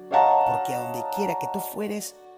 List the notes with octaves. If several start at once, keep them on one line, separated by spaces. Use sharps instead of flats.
C#5 D#5 F5 F#5 A5 A#5